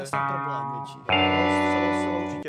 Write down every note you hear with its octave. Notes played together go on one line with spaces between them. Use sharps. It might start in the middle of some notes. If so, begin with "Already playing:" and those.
C#3
F#2 D4 F#4 B4 F5